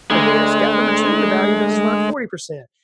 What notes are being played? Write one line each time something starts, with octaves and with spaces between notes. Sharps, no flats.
D2 G#3